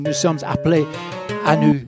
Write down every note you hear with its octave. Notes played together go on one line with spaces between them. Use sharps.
C#3 D5
D#3
F3
F#3
G#3
A3 D5